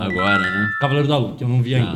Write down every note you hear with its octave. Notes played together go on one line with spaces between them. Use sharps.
B6
E6
F6
E6
A6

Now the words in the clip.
Agora, né? Cavaleiro da Lua, que eu não vi ainda.